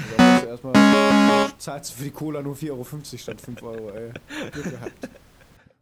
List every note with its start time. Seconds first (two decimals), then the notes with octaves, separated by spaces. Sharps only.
0.19 F#3 B3
0.75 G#3 C#4